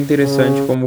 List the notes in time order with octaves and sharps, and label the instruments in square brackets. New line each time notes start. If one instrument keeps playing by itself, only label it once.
[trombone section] C#3